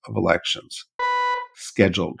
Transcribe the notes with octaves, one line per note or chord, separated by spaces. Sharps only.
B4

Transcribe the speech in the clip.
of elections scheduled